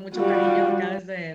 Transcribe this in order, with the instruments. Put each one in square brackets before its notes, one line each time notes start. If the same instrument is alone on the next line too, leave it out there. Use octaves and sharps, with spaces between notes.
[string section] G3 [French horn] F4 [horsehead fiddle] F#4